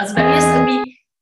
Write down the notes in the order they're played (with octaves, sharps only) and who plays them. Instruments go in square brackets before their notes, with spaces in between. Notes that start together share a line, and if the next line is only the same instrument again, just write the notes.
[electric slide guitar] E2 C4 D#5 [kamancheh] G#4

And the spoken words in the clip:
Also bei mir ist irgendwie,